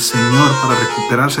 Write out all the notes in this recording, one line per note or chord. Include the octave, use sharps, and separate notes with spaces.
A4 B4
B4 C#5
A#4 C5
A4 B4
G#4 A#4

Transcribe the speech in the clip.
Señor para recuperarse